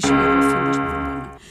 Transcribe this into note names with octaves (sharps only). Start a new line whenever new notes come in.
C#2